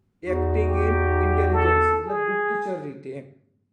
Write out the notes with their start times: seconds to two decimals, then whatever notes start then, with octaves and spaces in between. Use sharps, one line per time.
0.24 E2 D#4 F#4
0.69 G4
1.53 A4
2.06 G#4